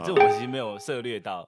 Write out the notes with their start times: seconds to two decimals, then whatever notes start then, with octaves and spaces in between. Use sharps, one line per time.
0.17 G#4 G5